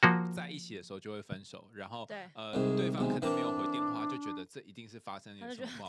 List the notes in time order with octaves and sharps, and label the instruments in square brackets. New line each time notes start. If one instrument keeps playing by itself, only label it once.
[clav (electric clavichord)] F3 A#3 F#4
[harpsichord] C2 G#2 C3 [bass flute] G#4
[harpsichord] B1 C3 [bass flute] G#3
[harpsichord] E3 C4 A#4 [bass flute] D4